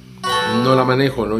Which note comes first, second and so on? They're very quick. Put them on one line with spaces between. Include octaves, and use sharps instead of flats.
F#4 B4 G5 A4